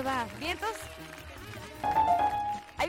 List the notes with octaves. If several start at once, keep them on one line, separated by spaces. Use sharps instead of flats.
G#5
A5
F5
G#5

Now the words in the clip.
va? ¿Vientos? ¡Ahí